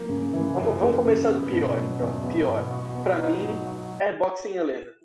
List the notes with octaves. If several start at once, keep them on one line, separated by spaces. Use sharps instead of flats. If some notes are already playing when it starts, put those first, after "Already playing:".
Already playing: A#3
C#3
E3
F#2
A#3
C#3
B3
B2
F#3
E2
B3
B2
F#4
B3
D#4
F#3
F#4